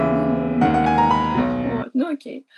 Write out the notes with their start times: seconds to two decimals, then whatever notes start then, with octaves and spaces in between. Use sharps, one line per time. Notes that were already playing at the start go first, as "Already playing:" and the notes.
Already playing: D#2 C#3 E3 E5
0.61 D#2 D#3 F#5
0.74 F#5
0.86 G#5
0.98 A#5
1.11 B5
1.35 B1 B2